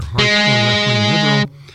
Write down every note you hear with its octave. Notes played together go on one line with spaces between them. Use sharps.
G#3